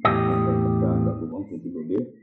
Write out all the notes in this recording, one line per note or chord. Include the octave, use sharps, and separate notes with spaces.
E2 A2 E3 G4 D#5